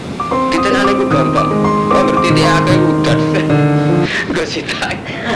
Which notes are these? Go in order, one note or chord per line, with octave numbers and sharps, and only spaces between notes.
D6
C4 C6
D#6
C4
D6
D#3 D#6
D6
G#3
C6
C4 D6
D6
D#3
C6
D#3
D#3
D3
F3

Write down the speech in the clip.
Kita nanya gampang. Wah berarti tiap hujan. Gue sita.